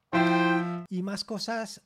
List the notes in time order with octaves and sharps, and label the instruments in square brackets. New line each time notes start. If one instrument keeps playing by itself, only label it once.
[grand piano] F3 E5 E7 [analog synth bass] E4 [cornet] C5 [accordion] G5